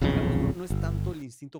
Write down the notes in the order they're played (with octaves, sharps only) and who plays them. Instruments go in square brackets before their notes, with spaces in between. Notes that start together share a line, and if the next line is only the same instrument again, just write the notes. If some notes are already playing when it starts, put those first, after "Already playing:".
[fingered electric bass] D#1 B1 F2 C#3
G1